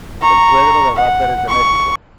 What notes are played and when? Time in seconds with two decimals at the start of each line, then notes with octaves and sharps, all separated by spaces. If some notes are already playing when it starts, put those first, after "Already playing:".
0.22 A#5 C#6
0.96 F#5
1.49 C#6